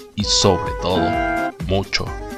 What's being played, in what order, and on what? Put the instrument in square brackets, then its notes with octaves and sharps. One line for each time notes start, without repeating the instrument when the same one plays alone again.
[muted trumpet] B4
[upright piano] D#2 [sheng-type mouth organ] E4 G5 [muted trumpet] F5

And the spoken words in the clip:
Y sobre todo, mucho